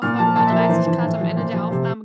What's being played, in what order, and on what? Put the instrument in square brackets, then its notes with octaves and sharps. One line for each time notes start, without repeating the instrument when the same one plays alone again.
[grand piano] A#2 F6
F3 A5
A#2 A5
F3 E5
A#4
E3 C5
E3
A2
F3
A#2 C5
F3
C3 C5